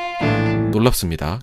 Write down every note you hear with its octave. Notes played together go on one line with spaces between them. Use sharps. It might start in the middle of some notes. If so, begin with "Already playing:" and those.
Already playing: F4
A#1 A2 E3 A3 D4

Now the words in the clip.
놀랍습니다.